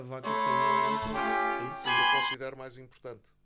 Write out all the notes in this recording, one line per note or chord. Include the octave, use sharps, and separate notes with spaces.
A3 C#5 B5 C6
C#4 F4 G4
B3 G4 G#5 B5 C6